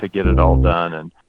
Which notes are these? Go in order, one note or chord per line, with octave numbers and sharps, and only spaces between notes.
C2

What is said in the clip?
to get it all done, and